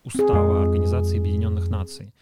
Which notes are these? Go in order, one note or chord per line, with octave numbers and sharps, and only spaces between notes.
C4 G#4
F2 G#3